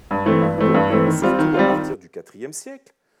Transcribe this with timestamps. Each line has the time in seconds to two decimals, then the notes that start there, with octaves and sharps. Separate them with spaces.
0.11 G2
0.26 E3 A3 C4
0.42 G2
0.58 E3 A3 C4
0.74 G2
0.90 E3 A3 C4
1.06 D#3
1.22 G3 C4 F4
1.39 D#3
1.54 G3 C4 F4
1.70 D#3